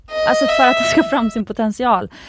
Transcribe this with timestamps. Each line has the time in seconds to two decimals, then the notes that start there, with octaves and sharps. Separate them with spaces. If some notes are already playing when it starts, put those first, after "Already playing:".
0.11 D#5
0.48 E5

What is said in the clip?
Alltså för att den ska fram sin potential.